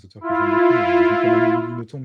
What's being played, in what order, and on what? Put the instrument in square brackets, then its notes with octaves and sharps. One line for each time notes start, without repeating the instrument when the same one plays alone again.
[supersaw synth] E4 F4